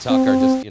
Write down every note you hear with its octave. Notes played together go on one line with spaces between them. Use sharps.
C4
C4
C4